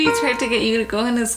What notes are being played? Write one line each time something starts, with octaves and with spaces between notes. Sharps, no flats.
A#4 C5